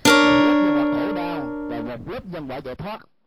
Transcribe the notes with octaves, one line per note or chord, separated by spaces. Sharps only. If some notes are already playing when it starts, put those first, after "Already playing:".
D4 A#4 C#5